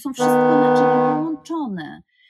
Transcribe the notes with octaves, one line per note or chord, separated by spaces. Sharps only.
D#3 B3